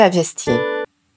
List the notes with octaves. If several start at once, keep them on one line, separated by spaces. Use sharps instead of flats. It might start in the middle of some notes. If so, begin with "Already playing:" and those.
D4 A4 B4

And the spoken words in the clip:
investie.